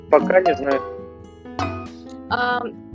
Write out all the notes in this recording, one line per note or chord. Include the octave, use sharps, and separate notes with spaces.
F#3 A#3 D#4
F5
G4 B4 C#6
F#2 E4 F#4 D#6 D#7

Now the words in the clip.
пока не знаю. А,